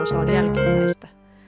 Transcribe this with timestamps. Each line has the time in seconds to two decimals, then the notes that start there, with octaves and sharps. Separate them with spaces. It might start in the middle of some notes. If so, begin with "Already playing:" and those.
Already playing: G#4 A#4
0.11 C#2
0.28 G#3
0.48 C#2
0.57 A#4 C5
0.66 F3